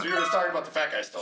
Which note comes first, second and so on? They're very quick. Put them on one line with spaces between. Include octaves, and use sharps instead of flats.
C#6 F#6 E6 E5 D#6